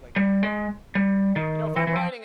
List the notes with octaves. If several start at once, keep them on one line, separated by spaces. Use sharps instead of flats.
G3
G#3
G3
D#3
E3
E3
F3